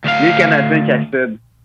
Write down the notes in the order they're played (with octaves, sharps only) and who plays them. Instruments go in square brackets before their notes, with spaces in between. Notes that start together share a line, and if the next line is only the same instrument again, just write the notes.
[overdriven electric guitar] D2 F5